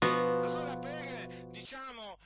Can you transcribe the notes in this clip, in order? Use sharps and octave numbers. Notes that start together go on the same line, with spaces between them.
B2 F3 B3 F#4